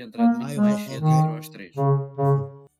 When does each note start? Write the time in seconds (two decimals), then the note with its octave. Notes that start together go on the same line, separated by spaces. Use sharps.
0.18 A#3
0.57 G#3
0.98 D#3
1.77 C#3
2.17 C#3